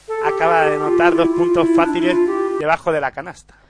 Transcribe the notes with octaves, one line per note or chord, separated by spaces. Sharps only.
A4
G4
A4
G4
F4
E4
F4
E4
D4
E4
F4
G4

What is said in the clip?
acaba de anotar dos puntos fáciles debajo de la canasta.